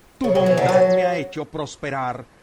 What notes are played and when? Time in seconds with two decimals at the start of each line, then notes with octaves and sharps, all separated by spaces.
0.24 C#3
0.35 F#3
0.46 E3
0.57 D3
0.69 F#3